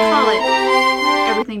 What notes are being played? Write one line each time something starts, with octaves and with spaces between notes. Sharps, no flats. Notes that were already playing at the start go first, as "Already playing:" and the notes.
Already playing: A3 E4 A4 C6
C4 G4 A#5
C6
D4 G4 C6